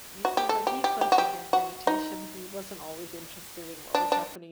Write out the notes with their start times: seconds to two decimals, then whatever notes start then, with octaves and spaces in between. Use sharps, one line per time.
0.25 F#4
0.37 G4
0.49 A4
0.67 G4
0.84 G4
1.01 G4
1.12 F#4
1.18 G4
1.53 F#4
1.87 D#4
3.95 D4
4.12 D4